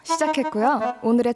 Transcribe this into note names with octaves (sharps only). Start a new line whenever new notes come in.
E4
D#4
D#4
C#4
A3
B3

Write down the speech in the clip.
시작했고요. 오늘의